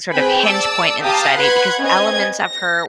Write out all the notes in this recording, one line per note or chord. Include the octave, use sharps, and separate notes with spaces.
C4 G#4 B4 G5 G#5 B5
D5 A5 D6 E6
G4 F5 A5 A#5 D#6
B4 F#5 B5 C6 F#6 G#6
C4 C#4 B4 D#5 G#6
A#6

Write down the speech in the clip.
sort of hinge point in the study because elements of her